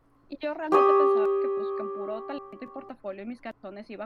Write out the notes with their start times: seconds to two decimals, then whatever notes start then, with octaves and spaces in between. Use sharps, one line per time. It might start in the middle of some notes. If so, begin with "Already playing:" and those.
0.72 G4 C#5 D#6